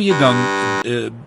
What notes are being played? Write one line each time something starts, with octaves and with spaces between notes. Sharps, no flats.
G2